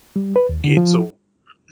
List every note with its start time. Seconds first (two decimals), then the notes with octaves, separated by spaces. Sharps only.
0.16 G3
0.36 B4
0.49 D#2
0.64 D3
0.77 F3